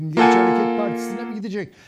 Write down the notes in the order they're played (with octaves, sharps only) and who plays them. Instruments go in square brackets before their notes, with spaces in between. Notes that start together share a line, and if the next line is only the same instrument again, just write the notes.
[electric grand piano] A#3 F4 A4 F#5 G#5